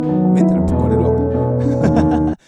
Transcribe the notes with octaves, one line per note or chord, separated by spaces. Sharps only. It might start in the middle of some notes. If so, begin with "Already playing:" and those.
Already playing: D#3 B3
F#3
F#3
E4
E2
B2
A3
A3
C#4
B2
B2
C#4
D#2
D#2
D#3